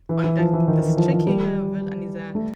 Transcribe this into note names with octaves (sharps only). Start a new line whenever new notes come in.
E3
E3
F3
E3
D#3
E3
F3
F3
G3
A3